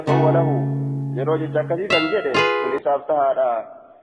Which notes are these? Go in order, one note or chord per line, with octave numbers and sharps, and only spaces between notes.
C#3 A3 F#4
E5 F5
F4 G#4 B4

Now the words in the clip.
فهو له. يروى جتاكسي سنجد سنسافتها